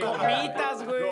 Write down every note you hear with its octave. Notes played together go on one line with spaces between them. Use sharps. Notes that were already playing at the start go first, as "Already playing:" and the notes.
C5 D5 F5 G5
D4 G4 A4